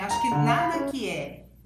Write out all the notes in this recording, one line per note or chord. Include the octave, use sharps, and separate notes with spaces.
A#5
D3
F5
B5
C#4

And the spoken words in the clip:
Acho que nada que é